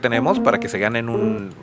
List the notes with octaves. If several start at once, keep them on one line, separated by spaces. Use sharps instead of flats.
C4
C4
A#3
G#3
A3